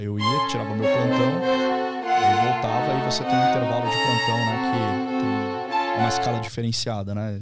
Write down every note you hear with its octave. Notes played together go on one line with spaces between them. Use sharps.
C#4 A4 C6
C4 D#4 A4 C#5
C5
C4 F#4 A4 C5
A#3 F4 A4 F#5
A3 D#4 F#4 A4
C4 D#4 F#4 F#5
C#4 A4 A#5
C4 F#4 A4
C4 F#4 A4
C#4 F4 A4 A5
F#5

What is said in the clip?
Eu ia, tirava meu plantão, aí voltava, aí você tem um intervalo de plantão, né? Que tem. É uma escala diferenciada, né?